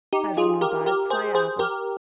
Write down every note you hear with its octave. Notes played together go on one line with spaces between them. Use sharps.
D#4 G4
F4 G#4
G4 A#4
G4 A#4
G#4 C5
G#4 C5
G4 A#4